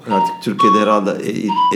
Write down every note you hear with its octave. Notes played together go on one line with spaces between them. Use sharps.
A#5
C#6
A#5
B5